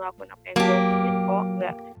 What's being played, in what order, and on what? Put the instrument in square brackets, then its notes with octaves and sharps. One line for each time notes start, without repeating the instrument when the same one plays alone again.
[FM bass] F#3 [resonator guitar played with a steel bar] A#3 G4